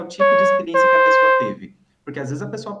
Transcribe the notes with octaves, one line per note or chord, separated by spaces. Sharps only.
C#5
C5